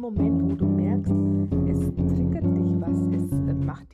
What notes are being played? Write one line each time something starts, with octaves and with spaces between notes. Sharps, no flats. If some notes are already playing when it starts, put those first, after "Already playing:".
F2 E3 A#3 C#4
G2 E3 G3 D4
G2 E3 G3 D4
F1 F2 C#3
F1 F2 C#3
G2 F3 C#4
G2 F3 C#4
F1 E2 C#3